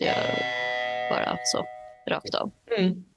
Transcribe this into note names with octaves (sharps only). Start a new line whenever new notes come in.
D#5 F#5